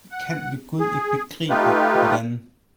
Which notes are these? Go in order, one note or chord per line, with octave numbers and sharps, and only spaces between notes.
F#5
G#4
A3 D#4 F4 G4 B4